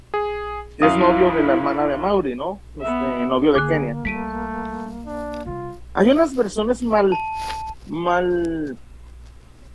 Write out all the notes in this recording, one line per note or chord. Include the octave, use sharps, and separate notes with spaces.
G#4
F#2 E4 F5 D#6
B3 E5
D3 A#3 G#4 D6 F#6
G3 A3 B6 D7 D#7
D4
C3 G3 F4
A5